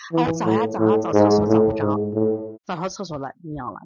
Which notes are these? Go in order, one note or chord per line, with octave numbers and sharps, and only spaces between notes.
E3
A2
A2
G#2
A2
G#2
A2